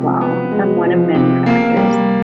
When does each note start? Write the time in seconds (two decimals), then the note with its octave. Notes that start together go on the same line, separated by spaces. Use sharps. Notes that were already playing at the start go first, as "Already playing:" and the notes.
Already playing: C3 F3 G#3
0.21 B3
0.52 G#3
0.83 F3
1.15 C3
1.46 A#3
1.77 G3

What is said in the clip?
well. And one of many factors